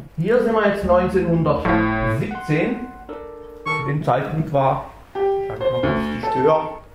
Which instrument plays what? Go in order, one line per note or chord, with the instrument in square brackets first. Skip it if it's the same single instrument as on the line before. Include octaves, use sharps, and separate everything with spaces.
[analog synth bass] D2
[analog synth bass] G1 [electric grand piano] A2 [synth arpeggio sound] F3
[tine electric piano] F#5 C6
D4 A4 A#4
[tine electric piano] D#3 A4 A#4 [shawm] C#6
[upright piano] G4
C5
D2
A4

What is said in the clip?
Hier sind wir jetzt 1917. Zu dem Zeitpunkt war, sage ich mal, Gusti Stör